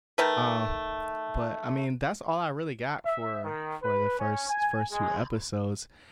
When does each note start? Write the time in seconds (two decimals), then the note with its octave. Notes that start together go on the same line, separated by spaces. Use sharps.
0.18 D#3 A3 B4
3.06 E5
3.44 D#3
3.82 B4
4.19 C#4
4.49 G#5
4.91 G#3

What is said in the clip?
Um, but I mean, that's all I really got for for the first first two episodes.